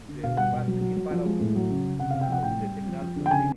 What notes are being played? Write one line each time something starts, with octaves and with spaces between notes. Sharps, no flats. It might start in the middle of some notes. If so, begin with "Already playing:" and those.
D3
B2 F5
G3 F#5
B2
F#3
F#3
F#3
F3
G#3
A2
F#3
C#3
C#3
C3 F#5
C3 F5
G5
F3 F#5
A2 G5
G3
G3
F3
F3
D3
G5
C#3 G#5